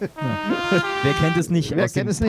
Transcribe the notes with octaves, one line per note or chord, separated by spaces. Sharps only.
D#4
F4
G4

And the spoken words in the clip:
Wer kennt es nicht Wer aus kennt dem es nicht?